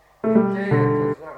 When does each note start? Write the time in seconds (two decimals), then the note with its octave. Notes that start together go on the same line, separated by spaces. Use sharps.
0.24 A3
0.35 G3
0.71 D3